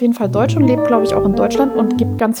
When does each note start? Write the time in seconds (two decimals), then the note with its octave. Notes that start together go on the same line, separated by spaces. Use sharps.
0.23 B2
0.36 A2
0.62 D#4
0.78 D5
0.95 G4
1.08 G1
1.34 A#3
1.55 A4
1.75 B3
1.96 G2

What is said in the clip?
jeden Fall Deutsch und lebt, glaube ich, auch in Deutschland und gibt ganz